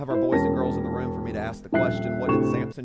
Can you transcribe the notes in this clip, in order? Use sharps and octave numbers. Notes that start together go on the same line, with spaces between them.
E4 C5
E1 C#4 A#4 A5 A#6
D#1 A#1 E5 F#6 C7
D2 A2 C3 C#6 E7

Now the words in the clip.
have our boys and girls in the room for me to ask the question what did Samson